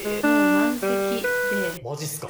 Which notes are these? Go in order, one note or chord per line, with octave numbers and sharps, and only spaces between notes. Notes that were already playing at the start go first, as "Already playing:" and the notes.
G#3
D4
G3
B4